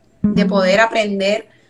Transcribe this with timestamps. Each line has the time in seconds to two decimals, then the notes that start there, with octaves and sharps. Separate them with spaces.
0.24 G#3
0.36 F#3 A3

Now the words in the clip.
de poder aprender